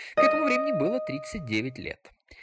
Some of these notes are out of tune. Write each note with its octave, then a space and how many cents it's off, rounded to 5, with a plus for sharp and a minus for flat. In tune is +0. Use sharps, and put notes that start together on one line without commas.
D#5 -5